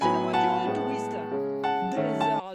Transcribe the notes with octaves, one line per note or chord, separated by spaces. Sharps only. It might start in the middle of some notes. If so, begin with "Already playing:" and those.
A2 F#3 B3 G#5 B5
F#5 A5
A2 G#3 B3
C#3 G#3 C#4
F#5 A5
D#3 A3 C#4
A5